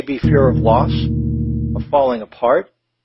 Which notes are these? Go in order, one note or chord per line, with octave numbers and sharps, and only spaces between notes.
D2 A#2 D#3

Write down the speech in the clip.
be fear of loss, of falling apart,